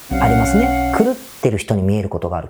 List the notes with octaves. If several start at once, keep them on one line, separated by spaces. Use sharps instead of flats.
B1 C4 C#4 F5 F#5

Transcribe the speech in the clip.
ありますね。狂ってる人に見えることがある。